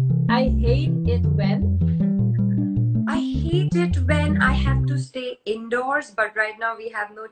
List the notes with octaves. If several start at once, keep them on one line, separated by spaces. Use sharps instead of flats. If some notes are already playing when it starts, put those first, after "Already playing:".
Already playing: C3
E3
A3
C2
C3
E3
F2
D3
G3
F2
E3
G3
A#2
G3
D4
A#2
A3
C4
D2
D3
F3
F2
E3
G3
C2
C3